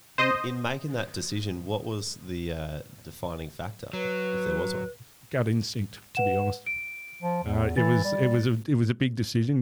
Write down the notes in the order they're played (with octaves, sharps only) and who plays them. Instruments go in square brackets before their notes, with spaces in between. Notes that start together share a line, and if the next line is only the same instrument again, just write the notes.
[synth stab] C5 D#5 D#6
[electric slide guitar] F#3 [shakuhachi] B4
[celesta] B4 F#5 E7
D7
[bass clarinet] F3
E2
[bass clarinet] E3 [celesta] A6
[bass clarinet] G3